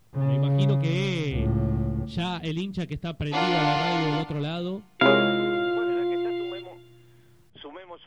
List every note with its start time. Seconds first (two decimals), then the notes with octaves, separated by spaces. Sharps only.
0.15 C#3
1.29 C#2 A2
3.32 D4 F4 A#4 F5 F#5
5.01 C3 G#3 E4 F4 A#4 C#5 F5